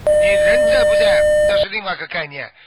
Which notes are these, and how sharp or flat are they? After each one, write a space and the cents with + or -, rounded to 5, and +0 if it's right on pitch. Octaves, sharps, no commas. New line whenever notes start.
D5 +45